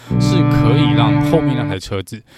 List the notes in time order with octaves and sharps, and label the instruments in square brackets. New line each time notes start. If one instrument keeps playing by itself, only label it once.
[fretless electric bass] B1 [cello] D3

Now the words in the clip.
是可以让后面那台车子